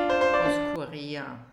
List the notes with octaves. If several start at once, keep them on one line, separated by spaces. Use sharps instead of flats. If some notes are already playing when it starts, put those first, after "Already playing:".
Already playing: D4 F4
C5
C5
D5
D4